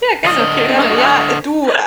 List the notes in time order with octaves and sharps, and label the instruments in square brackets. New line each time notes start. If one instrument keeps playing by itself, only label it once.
[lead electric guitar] D3 D#5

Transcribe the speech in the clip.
Ja, gerne. okay, gerne. Ja, du,